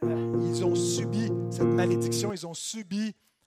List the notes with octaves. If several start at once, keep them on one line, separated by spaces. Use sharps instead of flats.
A#2
A#2
F3
A#2
F3
A#2